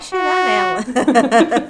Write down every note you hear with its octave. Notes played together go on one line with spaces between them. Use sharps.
F#4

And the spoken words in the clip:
chegar nela.